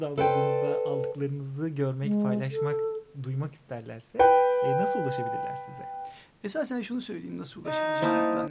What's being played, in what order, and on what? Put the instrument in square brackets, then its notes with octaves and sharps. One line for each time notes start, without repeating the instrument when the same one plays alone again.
[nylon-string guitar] A4 B4 C5 D5 G5
[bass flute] G#3
A4
[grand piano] B4 G5
[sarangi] D#4
[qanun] A#3 E4 A5 [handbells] C5 D#6